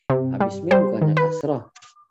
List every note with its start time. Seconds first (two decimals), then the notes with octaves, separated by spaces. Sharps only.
0.10 C3
0.40 G3
0.71 G3 C5
1.02 D#3
1.17 B4